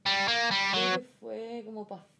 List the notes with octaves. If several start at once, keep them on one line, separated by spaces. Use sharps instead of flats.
G3
A#3
G3
F#3